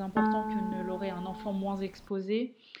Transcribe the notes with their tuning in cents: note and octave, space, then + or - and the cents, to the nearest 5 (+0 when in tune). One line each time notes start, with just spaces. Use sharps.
A3 -30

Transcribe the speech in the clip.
importants que ne l'aurait un enfant moins exposé.